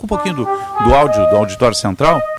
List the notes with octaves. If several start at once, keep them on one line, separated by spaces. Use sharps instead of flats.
D4
G4
G#4
D#5
D#5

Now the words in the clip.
com um pouquinho do, do áudio do Auditório Central?